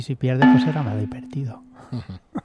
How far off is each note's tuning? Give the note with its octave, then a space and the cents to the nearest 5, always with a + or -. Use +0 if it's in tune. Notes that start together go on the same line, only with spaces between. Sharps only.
B3 +45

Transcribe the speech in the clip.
si pierde, pues será más divertido.